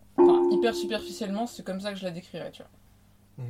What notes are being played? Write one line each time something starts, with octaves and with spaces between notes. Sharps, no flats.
C#4 F4 A5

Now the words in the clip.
enfin, hyper superficiellement, c'est comme ça que je la décrirais, tu vois.